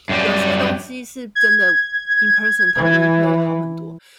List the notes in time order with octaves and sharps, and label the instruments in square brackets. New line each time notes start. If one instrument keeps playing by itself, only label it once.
[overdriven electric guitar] F#2 G3
[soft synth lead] G#6
[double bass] E3